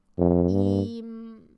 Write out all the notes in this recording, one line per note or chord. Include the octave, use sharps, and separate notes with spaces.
F2
G2